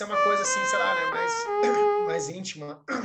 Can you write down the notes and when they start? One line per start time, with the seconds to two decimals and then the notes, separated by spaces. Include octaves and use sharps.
0.14 D5
0.47 C5
1.15 A#4
1.49 G#4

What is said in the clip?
é uma coisa assim, sei lá, né, mais, mais íntima,